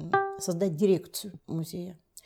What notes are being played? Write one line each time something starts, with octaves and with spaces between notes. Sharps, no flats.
G4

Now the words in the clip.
создать дирекцию музея.